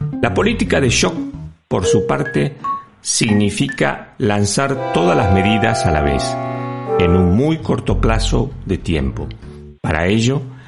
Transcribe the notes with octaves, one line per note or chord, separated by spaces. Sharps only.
D3
C4
F#2
B1
F1
F2
C2
E3
C#4
D#2
A#4
G#6
C#6
A#3
A6
B3 E4 F4 G4 B4 C5
E5
B2 C#4
G3 A4
G2
F1 D#4
F1
D#1 D#2
A1
D2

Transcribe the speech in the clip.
La política de shock, por su parte, significa lanzar todas las medidas a la vez, en un muy corto plazo de tiempo. Para ello,